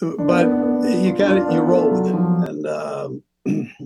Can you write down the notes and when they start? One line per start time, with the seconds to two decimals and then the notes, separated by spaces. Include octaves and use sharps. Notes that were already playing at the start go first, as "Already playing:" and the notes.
0.18 D4
0.30 B3
0.41 B3
0.52 B3
0.62 B3
0.83 B3
1.06 F4
1.20 D4
1.28 F4
1.35 D4
1.48 B3
1.70 A3
1.92 F#3
2.14 F3